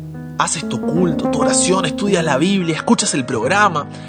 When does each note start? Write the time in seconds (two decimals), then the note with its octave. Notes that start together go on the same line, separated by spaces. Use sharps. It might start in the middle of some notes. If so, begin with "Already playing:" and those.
Already playing: D#3
0.63 A3
0.83 A#3
0.97 C4
1.11 D4
1.25 C4
1.33 A#3
1.41 C4
2.07 F3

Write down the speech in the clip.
haces tu culto, tu oración, estudias la Biblia, escuchas el programa,